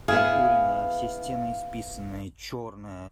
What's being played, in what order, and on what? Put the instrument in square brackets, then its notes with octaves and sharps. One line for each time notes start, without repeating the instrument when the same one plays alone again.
[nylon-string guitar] B3 E4 G#4 [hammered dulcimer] F5